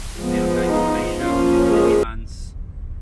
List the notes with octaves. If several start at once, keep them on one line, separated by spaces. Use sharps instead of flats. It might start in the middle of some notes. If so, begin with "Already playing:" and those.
F3 G#3 B3
D#4
F3 A#3 C#4 F4
G#3 G#4